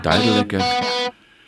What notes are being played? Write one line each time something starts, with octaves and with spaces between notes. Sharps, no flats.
G#3
B3
B3
B3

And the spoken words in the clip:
duidelijker. ja,